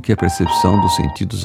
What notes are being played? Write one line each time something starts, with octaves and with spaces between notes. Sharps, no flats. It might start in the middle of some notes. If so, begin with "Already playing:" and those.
G5
A#5
A#5